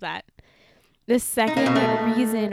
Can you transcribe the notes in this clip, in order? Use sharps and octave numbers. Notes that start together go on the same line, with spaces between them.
D#4
A#3
B2
A3